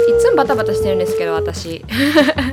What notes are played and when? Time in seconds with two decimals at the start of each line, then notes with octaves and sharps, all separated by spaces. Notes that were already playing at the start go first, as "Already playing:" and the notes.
Already playing: A#4
0.48 A4
1.25 G#4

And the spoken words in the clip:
つもバタバタしてるんですけど私。